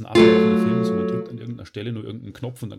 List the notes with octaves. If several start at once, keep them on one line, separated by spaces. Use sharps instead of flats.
F#3 A3 F4